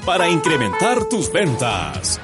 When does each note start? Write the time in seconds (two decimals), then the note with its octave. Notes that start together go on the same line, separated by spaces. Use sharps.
0.18 A4
0.46 B4
0.73 A4